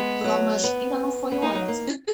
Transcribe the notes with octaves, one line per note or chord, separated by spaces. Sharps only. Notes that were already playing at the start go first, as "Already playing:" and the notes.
Already playing: G#3 B3
F#3
B3
B3
A#3 D#4
F#3
A#3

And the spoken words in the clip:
em Portugal, mas ainda não foi ao ar.